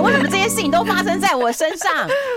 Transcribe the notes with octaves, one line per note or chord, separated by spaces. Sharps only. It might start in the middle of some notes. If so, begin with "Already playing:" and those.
Already playing: A#2 G3 B3 D4 C#6
C#6
C#6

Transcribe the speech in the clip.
为什么这些事情都发生在我身上？